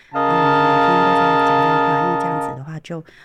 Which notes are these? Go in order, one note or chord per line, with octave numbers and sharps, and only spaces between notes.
C#3 A#4 D#5 F5 A5